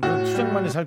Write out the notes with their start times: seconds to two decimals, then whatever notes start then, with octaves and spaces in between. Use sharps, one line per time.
0.03 A2 F#4
0.34 G3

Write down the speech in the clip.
그래도 투쟁만이 살